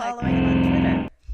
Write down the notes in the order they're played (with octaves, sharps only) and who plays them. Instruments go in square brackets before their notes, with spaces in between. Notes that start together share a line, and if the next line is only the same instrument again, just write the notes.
[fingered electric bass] C2 F2